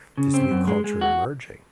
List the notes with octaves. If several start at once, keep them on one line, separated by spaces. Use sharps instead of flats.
C#3
C4
F#2
G#3
G#3
F#4